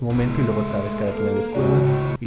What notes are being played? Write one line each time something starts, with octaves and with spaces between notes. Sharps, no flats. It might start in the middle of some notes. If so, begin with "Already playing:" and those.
B2 E3
G#3 A3
A#3 A4 B4
C#2 G#2 F#4 C#5
B1 A2